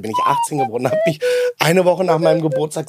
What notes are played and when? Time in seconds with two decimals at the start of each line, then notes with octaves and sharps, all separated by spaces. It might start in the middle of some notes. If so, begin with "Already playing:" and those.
0.14 B5
0.21 C6
0.29 B5
0.37 A#5
0.58 G5
0.90 D#5
1.01 E5
1.22 B4
2.08 B4
2.22 C#5
2.29 C5
2.51 C5